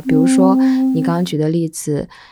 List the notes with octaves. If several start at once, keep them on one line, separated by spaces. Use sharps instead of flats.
C4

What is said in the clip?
比如说你刚刚举的例子，